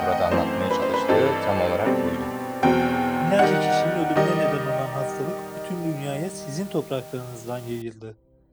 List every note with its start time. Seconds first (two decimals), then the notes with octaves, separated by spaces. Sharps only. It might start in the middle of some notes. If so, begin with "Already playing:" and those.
Already playing: D#3 A3 C4 D#4 D#5 F#5 G5
0.12 D#5
0.31 F#2 E3 A3 C4 C5
0.71 B4
0.82 C5
0.94 B4
1.08 G2 E3 G3 C4 D#4 A4
1.85 B2 G3 C4
2.63 E2 B2 F#3 C4 G5
3.39 D#3 G3 D#4 F#5
4.16 D#3 G3 D#5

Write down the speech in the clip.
burada anlatmaya çalıştığı tam olarak buydu. Binlerce kişinin ölümüne neden olan hastalık bütün dünyaya sizin topraklarınızdan yayıldı.